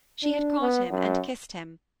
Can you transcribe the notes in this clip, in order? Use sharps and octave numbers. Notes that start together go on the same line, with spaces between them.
D4
B3
F#2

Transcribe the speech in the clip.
she had caught him and kissed him,